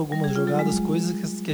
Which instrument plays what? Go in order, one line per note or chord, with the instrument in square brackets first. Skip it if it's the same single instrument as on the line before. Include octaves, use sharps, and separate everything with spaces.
[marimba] G3
G#4
F4
F#3
G#3